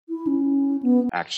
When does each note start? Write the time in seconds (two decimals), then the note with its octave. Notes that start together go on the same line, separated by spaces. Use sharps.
0.09 E4
0.27 C#4
0.83 B3